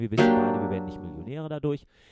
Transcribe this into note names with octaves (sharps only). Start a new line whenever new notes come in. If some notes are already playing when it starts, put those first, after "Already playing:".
F#3 A#3 D4 G4